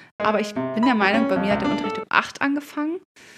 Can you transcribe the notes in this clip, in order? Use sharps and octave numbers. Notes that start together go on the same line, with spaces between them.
G#3
C3
B5
G3
C#4
F2
C#2
D4
A4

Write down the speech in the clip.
aber ich bin der Meinung, bei mir hat der Unterricht um 8 angefangen.